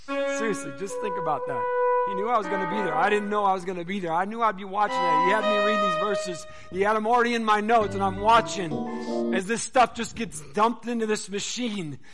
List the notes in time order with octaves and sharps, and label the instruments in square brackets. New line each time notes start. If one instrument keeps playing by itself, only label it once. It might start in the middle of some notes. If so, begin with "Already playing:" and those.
[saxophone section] C#4
[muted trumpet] B4
B4
[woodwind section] D4 D#4
B3 C4 E4 G#4 B4
[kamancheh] C4 B5
D#5
[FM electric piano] G#1 G3 D4 F#6 B6
B5
D#3 E4
A3 A#3 D#4 F#4 B4
A5 C6
A#3 D4 F4 D#5